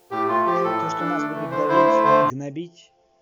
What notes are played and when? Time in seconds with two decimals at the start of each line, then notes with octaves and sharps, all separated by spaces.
0.11 A2 G4
0.29 A3 F4
0.46 F3 G4
0.64 A2 A4
0.81 E3
0.99 D4
1.17 A3
1.34 E3
1.51 D3 C5
1.69 E4 C5
1.86 A3 C5
2.04 D3 C5